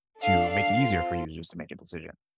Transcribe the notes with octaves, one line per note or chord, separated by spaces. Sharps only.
D4 A4 F5
F5
C4 F4 A4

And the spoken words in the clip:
to make it easier for users to make a decision